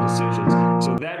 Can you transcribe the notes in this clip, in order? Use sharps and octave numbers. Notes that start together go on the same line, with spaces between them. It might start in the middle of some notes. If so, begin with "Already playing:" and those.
Already playing: A#2 F3 A#3
A#2 F3 A#3